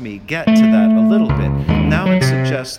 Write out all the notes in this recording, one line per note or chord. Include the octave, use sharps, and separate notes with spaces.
A3
C#2
D#2 G#3
F#3
C3